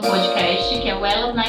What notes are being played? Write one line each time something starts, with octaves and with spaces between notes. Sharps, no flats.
C#4 D4 F4 A#4 D#5 G5